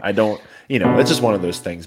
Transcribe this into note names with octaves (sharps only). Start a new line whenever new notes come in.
B2 D3